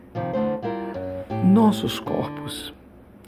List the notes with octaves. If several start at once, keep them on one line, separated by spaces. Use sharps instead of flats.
C3 D#3 F3
E2 D3 A3 C5
G3 E4 F4 A#4
F#2
A2 G4
D3